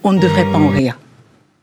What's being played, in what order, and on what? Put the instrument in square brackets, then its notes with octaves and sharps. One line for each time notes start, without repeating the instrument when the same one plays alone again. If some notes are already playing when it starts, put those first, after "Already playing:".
[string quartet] G2 G3 C#4 A#4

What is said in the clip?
On ne devrait pas en rire